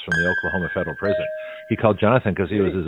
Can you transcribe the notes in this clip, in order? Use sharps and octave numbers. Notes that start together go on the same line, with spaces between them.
G6 G#6
D#5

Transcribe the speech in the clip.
from the Oklahoma Federal Prison. He called Jonathan because he was his